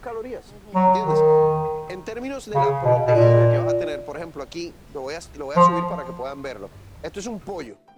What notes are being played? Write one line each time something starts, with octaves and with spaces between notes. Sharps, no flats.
F#3
D#3
C#3
B2
B2
A#2
F3